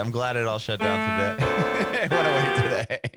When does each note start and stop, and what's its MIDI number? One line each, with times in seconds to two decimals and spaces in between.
0.80 1.33 57
1.41 1.95 38
1.41 1.95 46
1.41 1.95 54
1.41 1.95 57
1.41 1.95 60
1.41 1.95 69
2.11 2.80 47
2.11 2.80 53
2.11 2.80 58
2.11 2.80 66
2.11 2.80 67